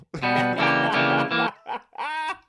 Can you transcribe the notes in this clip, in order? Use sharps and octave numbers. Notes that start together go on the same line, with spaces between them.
B2 G3 B3
C#3 E3 A#3 D4 G4
C#3 E3 A#3 D4 G4
E3 A#3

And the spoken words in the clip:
and